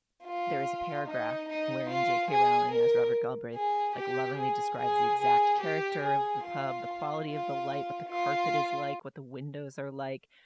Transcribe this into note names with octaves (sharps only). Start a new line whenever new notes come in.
F4
D#4
D#4
F4
G#4
A#4
G#4
G4
G#4
G#4
G#4
G4
G#4
F4
F4
F4